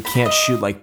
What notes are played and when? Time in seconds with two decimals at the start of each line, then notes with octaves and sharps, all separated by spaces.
0.05 B5
0.15 B5
0.26 D#5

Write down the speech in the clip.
can't shoot like